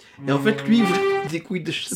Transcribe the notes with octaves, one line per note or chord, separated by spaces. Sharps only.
C#3
G4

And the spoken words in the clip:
Et en fait, lui, il voulait avoir des couilles de chien.